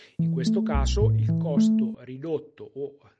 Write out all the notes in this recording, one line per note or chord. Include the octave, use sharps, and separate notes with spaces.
E3
A3
B1
A2
E3
A3